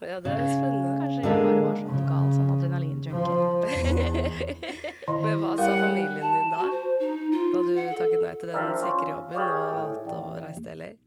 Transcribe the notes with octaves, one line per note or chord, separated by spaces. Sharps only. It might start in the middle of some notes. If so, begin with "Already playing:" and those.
C#3
D3 G#3 A#3
C#3
F3
E2
D#3 E4 D#5
G3 C#4 G4 A#4 F5 F#5
A5
F#4
C5
D#4
F4
F#5
A4
F3 D4 G4 A#4 D5 E5
C#4 F4
G4 G#4 B4 C#5 D5 F5
A2
A1 D5